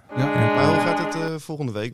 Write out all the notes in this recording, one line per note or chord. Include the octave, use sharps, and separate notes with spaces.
G#3 D4